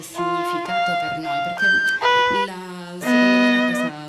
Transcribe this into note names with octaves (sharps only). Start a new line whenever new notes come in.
F4
F5
F5
G6
B4
B3 D#5